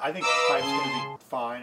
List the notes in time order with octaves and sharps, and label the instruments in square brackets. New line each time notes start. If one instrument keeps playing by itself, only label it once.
[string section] B4 D#5 F5 A#5 D6 E6
C#3 G#4 A5 C6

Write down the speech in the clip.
I think pipe's going to be fine.